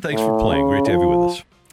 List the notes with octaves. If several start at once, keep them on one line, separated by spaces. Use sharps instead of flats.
A2
C#3
F3